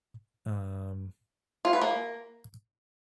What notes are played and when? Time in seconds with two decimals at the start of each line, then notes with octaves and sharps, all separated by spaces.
1.65 F4
1.73 B4
1.81 A#3